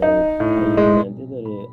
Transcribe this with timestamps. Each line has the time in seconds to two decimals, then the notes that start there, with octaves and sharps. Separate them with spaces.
0.02 D#4
0.40 A2
0.77 G#3